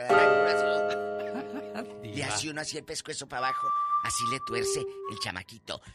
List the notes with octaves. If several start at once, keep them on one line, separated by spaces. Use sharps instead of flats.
G#2 G4 A4 D5 D#5 F5 F6
D6
G4
C#6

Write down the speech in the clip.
dan agruras y oh, le Diva. hace uno así el pescuezo para abajo. Así le tuerce el chamaquito.